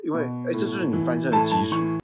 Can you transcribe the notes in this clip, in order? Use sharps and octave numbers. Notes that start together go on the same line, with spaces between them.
B2
A2
E3
A2 A5
A5
E3 C#6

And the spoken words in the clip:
因为哎，这就是你翻身的基础。